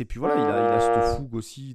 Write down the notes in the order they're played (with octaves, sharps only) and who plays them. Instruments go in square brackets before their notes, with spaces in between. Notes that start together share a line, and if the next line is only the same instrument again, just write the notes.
[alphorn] D3
A#2